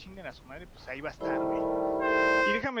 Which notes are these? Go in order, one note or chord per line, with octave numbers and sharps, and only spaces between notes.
D#3 G3 A3 E4 C5 B5
E4 A4 C5